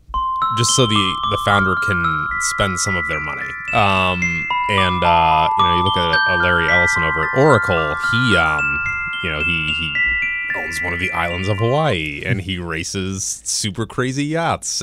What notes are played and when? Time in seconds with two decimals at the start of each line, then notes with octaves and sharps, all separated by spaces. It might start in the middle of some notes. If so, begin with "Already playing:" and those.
0.14 C6
0.42 E6
0.69 G7
0.96 D6
1.23 D6
1.50 F6
1.77 F6
2.04 E6
2.31 B6
2.59 E6
2.87 B6
3.13 D7
3.41 A6
3.68 E7
3.96 E7
4.22 C7
4.51 B5
4.78 D6
5.05 A5
5.31 B5
5.60 D6
5.86 G7
6.13 G6
6.40 F6
6.69 B6
6.96 C6
7.23 A6
7.50 F6
7.77 D6
8.04 F6
8.32 F6
8.59 E7
8.86 C7
9.13 G7
9.41 E7
9.68 F7
9.95 B6
10.22 D7
10.50 A6
10.76 B6
11.04 D7
11.31 F7
11.58 C6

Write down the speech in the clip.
just so the the founder can spend some of their money. Um, and uh, you know, you look at uh, Larry Ellison over at Oracle. He, um, you know, he he owns one of the islands of Hawaii, and he races super crazy yachts.